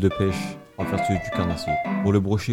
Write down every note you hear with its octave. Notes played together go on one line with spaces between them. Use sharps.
D5
F2 D3 G3
C3 E3 G3 B3 E5
F5
E5
B2 A3 C4 D5
E5
F5
G2 E3 G3 B3 E5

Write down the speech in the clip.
de pêche, on va faire celui du carnassier. Pour le brochet,